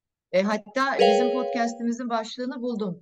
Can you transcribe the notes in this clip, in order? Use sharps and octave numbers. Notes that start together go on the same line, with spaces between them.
G#4 A#4 B4 C#5 F5 G5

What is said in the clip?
E, hatta bizim podcastimizin başlığını buldum.